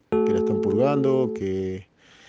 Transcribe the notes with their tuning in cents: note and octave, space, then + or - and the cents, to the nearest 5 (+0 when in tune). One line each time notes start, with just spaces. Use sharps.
A3 +0 F#4 +25 A4 -25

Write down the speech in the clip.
que la están purgando, que,